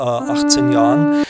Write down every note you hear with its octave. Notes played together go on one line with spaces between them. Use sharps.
C4
D4